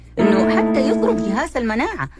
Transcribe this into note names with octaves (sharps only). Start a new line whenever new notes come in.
A3 A#3 D#4 E4 F#4 A4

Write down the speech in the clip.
إنه حتى يضرب جهاز المناعة.